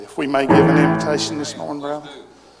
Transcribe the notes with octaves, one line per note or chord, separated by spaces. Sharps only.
A1 A2 E3